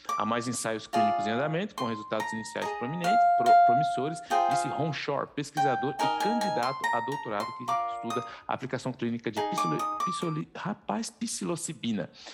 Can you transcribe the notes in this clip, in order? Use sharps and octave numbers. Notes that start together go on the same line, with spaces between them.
D6
F4 G#4 D5
C6
A#5
G#4 D#5 A#5
F5
F5
F4 G#4 C5 G5
F5
G5
D#4 A#4 D#5 G#5
G#5
G#5
C6
A#5
A#5
C6
F4 A#4 D5 D6
D#6
D#4 G#4
D6
D#6
D6
D6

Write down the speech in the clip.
Há mais ensaios clínicos em andamento, com resultados iniciais prominentes, pro, promissores, disse Ron Shore, pesquisador e candidato a doutorado que estuda a aplicação clínica de pisoli, pisoli, rapaz, psilocibina,